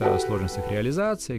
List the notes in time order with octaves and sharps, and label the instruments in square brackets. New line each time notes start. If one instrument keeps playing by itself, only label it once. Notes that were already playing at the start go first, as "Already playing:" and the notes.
[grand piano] F#4 G4 A4 B4